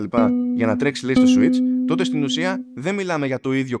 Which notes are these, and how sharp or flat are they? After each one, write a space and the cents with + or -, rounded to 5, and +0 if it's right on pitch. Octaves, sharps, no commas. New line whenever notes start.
B3 -5
B3 +45